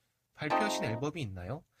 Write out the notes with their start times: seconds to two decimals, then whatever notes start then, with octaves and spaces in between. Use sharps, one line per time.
0.50 F3 A3 C4 D#4